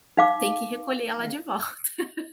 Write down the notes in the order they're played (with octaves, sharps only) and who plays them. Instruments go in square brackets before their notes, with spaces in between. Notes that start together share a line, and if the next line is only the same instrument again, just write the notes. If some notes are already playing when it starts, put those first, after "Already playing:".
[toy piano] D#4 F5 D6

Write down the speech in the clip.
tem que recolher ela de volta.